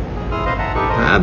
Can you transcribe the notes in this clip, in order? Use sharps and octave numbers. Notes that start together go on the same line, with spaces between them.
G#4
E4 G#4 C6 D#6 F6
B4 C5 D#5 F5 C6
E5 F#5 A5 A#5
D#4 G4 A4 B4 C#6
A#4 C5 D#5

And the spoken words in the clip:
Né?